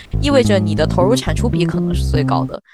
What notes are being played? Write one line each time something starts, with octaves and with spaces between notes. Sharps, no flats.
G#1
A2
G#2
A1
C3
G#1
C#2
E3
F3
C2
C3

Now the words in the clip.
意味着你的投入产出比可能是最高的。